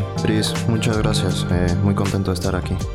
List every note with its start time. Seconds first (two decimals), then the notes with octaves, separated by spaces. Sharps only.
0.16 E3
1.03 D3 D#3 G3